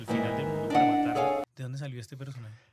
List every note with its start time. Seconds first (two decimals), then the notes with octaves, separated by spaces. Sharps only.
0.08 G#2 D#3 E3 A#3 E4
0.70 D4 D#5 F#5
1.15 G#4 A4 C#5 F5 G#5